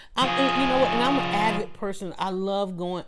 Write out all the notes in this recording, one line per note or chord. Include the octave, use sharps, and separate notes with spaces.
F3 G#4